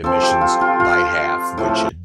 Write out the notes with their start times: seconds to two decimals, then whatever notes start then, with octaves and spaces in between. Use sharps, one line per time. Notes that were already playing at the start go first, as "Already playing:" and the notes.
0.04 F3 C4 A4
0.23 G4
0.41 F4
0.61 F4
0.80 F4
1.58 A2 F3 A3